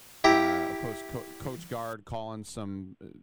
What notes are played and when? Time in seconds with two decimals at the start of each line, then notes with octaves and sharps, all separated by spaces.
0.24 E4 G4 A#5